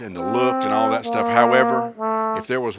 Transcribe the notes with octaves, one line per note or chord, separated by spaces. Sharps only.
C4
A#3
A3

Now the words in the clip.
and to look and all that stuff. However, if there was